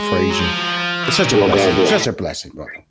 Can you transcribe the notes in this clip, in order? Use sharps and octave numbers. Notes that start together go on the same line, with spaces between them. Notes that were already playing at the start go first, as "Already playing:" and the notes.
Already playing: G#3
F#3
F3
E3
D#3
A#2
A2
G#2
A2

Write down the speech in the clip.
Fraser. Such a well, blessing. Such a blessing, brother.